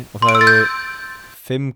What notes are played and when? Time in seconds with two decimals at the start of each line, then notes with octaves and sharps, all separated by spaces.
0.22 C6
0.29 D7
0.35 E6
0.41 A6
0.47 G6